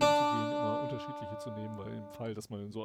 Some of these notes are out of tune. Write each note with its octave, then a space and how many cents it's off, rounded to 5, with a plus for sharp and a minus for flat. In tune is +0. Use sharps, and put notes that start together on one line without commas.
D4 +0